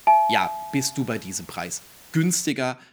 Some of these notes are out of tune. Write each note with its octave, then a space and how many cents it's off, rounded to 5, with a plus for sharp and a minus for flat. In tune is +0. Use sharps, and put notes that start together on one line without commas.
E5 +30 A5 -45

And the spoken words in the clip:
ja, bist du bei diesem Preis günstiger,